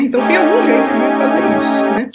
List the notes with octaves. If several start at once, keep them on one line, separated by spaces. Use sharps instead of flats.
A3 C#4 D#4 G4 G#5